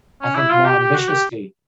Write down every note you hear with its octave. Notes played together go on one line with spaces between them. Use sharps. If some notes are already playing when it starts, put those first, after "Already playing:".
C#4
E4
F4
G4
G4
F#4
G4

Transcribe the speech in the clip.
I think, more ambitiously